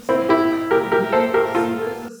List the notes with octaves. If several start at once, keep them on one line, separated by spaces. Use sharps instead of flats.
C4 E4
E4 G4
G4 A#4
G4 A#4
A4 C5
G4 A#4
F4 A4